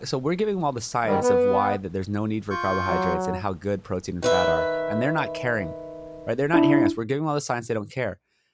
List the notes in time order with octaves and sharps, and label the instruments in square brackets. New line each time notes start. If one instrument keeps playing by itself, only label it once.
[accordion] G#2 D#3 G3
[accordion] B3 [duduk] B4
[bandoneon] F4 C#6 G6
[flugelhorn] F#3
[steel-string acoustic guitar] D#3 B4 E5
[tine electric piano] D4 E4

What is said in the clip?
So we're giving them all the science of why that there's no need for carbohydrates and how good protein and fat are, and they're not caring, right? They're not hearing us. We're giving them all the science; they don't care.